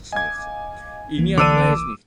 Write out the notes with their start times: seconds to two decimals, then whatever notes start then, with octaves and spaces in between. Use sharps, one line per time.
0.12 D#5 F5 G#5 D6 G#6
1.17 C2 E3 A#3
1.38 D3 D4 D6 E6 D#7